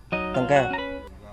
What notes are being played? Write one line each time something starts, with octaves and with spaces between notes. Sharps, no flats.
F#3 D#4 D#5
F4 F5
F#3
F#4 F#5
C#4 A#5
B4 B5